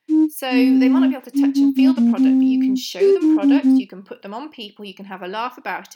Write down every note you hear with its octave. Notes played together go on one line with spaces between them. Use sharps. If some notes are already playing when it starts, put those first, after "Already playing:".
D#4
C4
C#4
C#4
C4
A#3
C4
G4
D#4
C#4
C4